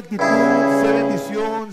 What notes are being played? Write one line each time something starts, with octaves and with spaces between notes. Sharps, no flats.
G2 C#3 E4 G#4